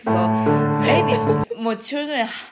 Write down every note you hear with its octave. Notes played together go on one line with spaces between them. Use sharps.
A2 A3
D3 D4
A2 A3
D3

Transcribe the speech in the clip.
So maybe もう children